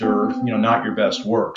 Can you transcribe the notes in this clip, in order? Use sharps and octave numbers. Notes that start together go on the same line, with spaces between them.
B3 C4 G5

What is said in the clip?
or you know not your best work.